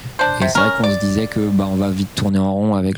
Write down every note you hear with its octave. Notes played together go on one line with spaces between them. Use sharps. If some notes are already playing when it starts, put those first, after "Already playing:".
D4 C5
C3
C#4 A#4
D5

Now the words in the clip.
Et c'est vrai qu'on se disait que bah on va vite tourner en rond avec